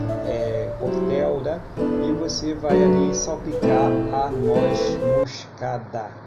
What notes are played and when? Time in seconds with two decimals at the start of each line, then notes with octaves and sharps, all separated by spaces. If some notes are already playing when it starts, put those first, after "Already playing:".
Already playing: A2 D4
0.08 E5
0.24 D5
0.38 D5
0.80 F#4
0.84 F#3 C4 E4 G4
1.77 E3 B3 D4 A4
2.69 F#3 A3 D4 B4
3.52 B4
3.62 B2 A3 C4 E4 A4
4.31 G4
4.43 A4
4.54 E3 A3 C4 E4 B4
4.70 A4
4.77 B4
5.00 C5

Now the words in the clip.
é, coquetel, né? E você vai ali salpicar a noz moscada,